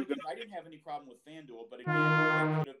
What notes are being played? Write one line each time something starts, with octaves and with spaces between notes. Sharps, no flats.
D#3 F4